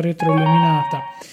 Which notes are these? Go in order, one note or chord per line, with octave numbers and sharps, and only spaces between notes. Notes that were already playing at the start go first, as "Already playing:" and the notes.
G#5
C#5
G5
A#5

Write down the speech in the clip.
retroilluminata,